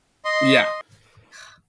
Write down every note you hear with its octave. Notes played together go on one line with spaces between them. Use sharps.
D#5 C6